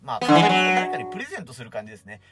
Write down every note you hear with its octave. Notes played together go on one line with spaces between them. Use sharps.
B3
D3
E3
G#3
F#3